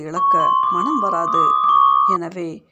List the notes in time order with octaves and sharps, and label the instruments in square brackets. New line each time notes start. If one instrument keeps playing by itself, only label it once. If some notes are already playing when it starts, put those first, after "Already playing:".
[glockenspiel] C#6
C6
D6
D#6
D6
D6
C#6